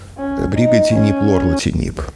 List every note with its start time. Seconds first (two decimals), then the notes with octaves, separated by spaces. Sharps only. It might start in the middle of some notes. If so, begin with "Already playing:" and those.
0.17 C#4
0.55 D#4
0.93 C#4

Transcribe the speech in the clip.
э, бриготинип, лорлатинип.